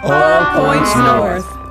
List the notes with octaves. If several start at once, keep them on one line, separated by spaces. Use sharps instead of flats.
F#4
F#4
D4
A3
G#3
B3